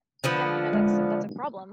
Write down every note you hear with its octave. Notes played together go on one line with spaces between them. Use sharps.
D3 F3 B3
G#3